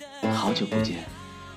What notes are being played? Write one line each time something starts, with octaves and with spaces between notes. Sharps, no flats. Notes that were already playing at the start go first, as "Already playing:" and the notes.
A2 C4 E4
E3
A2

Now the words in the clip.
好久不见。